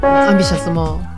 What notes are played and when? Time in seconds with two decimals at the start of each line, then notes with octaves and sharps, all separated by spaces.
0.03 C#4 C#5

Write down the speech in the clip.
アンビシャスも